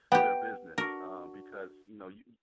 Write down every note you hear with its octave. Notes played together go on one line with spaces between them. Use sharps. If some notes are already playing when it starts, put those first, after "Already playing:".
B3 G4 G5
D4 F#4 A#4